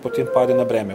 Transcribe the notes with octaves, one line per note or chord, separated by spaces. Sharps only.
A#4
C5
C5